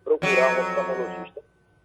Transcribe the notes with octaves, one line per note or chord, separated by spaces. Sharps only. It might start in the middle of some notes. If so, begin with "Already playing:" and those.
F2 F#3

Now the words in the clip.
procurar um oftalmologista?